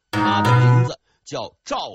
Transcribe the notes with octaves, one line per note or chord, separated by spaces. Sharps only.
G#2
B2